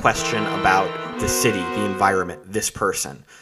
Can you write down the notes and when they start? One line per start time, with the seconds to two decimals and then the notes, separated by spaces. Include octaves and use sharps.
0.13 D#3 E3 A4 G5 C6
1.13 B3 F#4 A#4 C5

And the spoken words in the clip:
question about the city, the environment, this person.